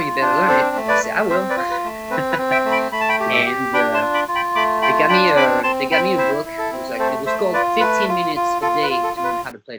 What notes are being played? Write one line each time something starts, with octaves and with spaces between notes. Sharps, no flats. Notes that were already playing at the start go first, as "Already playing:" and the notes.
Already playing: F4
D4
C4 A4 C5
A3
B4 D5
A3
C4 C5 E5
B4 D5
F4
B4
A3
C4 B4
B4
C4
E5 G5
A3
G5 B5
A3 B5
A5
G5 B5
G4
E5 G5
G4
D4 G5 B5
A5 C6
F4
B5 D6
F4
G5 B5
A3 B5 D6
F4 G5 B5
D4 G5 B5
C4 B5 D6
C4 A5 C6
C4 G5 B5
E4 C5 E5
E4
A4
C4
A3 A4 C5
A3 C5 E5
F4 B4 D5
A3 B4
F4
F4
F4 A4
B4
F4
A4
F4
B4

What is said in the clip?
You better learn it." And I said, "I will." mm-hmm. And uh, they got me a they got me a book. It was like it was called 15 minutes a day to learn how to play